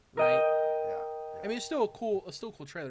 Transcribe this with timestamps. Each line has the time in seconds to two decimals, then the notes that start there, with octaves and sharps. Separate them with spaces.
0.17 A#4 D#5 G5